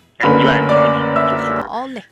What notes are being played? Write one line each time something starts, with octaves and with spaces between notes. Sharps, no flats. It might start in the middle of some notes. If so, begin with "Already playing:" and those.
F#1 F#2 D3 A3 B4 B5
D5 D6
E5 E6